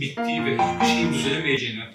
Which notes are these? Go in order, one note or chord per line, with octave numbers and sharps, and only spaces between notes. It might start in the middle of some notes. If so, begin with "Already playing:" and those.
A#3 F5
A#2
F2 G5
A#3 G5
D#2
D#2